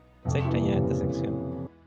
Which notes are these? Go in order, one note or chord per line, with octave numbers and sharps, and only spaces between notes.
F2 C3
E3
A#2
G3
C#3
C4
F2 E3